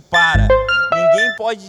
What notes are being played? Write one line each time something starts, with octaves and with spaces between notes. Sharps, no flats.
A6
G#1
C5
F6
E5
A6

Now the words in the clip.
para, ninguém pode